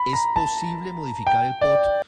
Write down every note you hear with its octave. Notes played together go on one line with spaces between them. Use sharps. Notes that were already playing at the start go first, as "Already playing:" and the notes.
Already playing: B5
A#5
A5
G5
D5